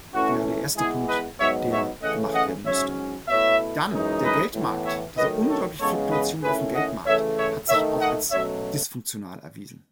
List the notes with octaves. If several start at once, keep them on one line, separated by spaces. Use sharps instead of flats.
E3 A3 C#4 E4 F#4
E3 G#3 B3 E4 G#4
B4 D#5
G#2 F#3 B3 D#4 C#5 E5
C#5 E5
C#3 E3 A3 C#4 D#5 F#5
D#5 F#5
G#2 F#3 C#4 C#5 E5
B2 A3 E4 C#5 E5
F#2 E3 G#3 D#4
B4 D#5
A2 E3 B3
C#5 E5
D#3 F#3 A3 B4 D#5
A4 C#5
C#3 E3 G#3 B3 A4 C#5
B4 D#5
D#3 A3 C#4 E4 G#4 B4
D#5 F#5
C#3 E3 A3 C#5 E5
C#5 E5
D#3 A3 D#4 C#5 E5
D#5 F#5
B2 F#3 A3 C#4 C#5 E5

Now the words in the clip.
wäre der erste Punkt, der gemacht werden müsste. Dann der Geldmarkt. Diese unglaubliche Fluktuation auf dem Geldmarkt hat sich auch als dysfunktional erwiesen.